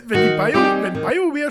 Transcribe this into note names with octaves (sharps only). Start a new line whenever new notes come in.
D#3 F#4
G3 C4 D#4 G4 G#4
D#3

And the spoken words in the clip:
wenn die Bio, wenn BioWare